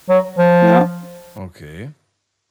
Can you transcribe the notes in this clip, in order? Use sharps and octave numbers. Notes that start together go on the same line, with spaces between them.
F#3
F3